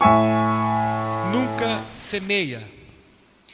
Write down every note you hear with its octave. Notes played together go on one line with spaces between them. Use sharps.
A2 E5 G#5 C#6